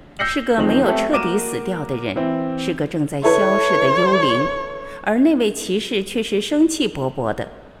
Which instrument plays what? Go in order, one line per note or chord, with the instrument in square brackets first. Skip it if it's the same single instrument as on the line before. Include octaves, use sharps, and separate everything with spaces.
[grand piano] E6 G6 A#6 C7 C#7 F#7
D1 D#3 F3 C4 D#4 F#7
A3 B3 C4 G4 A4
A#3 F#4 A#4 D6 D#7 E7
E3 C4
[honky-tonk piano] E4 A4 B4 [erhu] C#5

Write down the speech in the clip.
是个没有彻底死掉的人，是个正在消逝的幽灵，而那位骑士却是生气勃勃的，